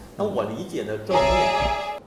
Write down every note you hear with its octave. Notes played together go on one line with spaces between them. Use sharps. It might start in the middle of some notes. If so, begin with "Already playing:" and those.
G#4 C#5 D5 E5 A#5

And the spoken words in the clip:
那我理解的正念。